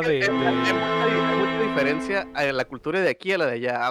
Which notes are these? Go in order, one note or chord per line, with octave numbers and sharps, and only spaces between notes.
E3 C4 A4 E5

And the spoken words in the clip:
de... hay- de- mucha, hay mucha diferencia en la cultura de aquí a la de allá.